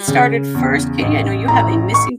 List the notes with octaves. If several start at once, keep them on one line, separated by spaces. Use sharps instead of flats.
C#3
E2
A1
A2 A#5
C#6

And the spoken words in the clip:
Mhm. started first. Katie, I know you have a missing